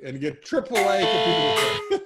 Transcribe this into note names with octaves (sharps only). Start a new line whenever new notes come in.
F#4 F5
A3 A4 B4
G#4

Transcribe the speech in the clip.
And get AAA computer repair.